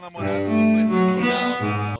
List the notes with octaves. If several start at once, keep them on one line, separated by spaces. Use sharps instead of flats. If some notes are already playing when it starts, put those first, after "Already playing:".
G2
A3
F#3
B3
G#2